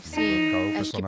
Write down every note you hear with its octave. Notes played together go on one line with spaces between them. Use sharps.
D#4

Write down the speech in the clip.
Sim, ficar o acho que personagem.